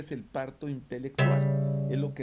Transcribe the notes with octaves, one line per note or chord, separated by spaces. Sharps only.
C#3 G3 E5